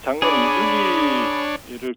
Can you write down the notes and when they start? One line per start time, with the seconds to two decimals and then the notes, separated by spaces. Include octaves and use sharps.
0.22 D4 G#4 C#5 D5 B5